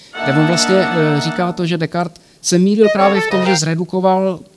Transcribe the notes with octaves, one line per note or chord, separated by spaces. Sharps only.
A#3 D4 D#4 E5 F#5 A5
D#5
D3 C4 C#5
A4
F2 C#3 D#5
A#4 C5 F5 G5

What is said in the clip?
kde on vlastně eh, říká to, že Descartes se mýlil právě v tom, že zredukoval